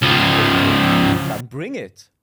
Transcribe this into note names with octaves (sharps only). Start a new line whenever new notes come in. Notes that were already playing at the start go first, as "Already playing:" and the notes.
C#2 F3